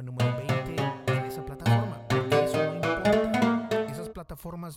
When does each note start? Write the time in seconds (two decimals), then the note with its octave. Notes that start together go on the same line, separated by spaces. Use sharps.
0.20 B2
0.49 C3
0.78 C#3
1.08 C3
1.66 A#2
2.10 C3
2.32 D3
2.54 D#3
2.83 E3
3.05 G#3
3.12 A3
3.34 B3
3.42 A#3
3.71 A3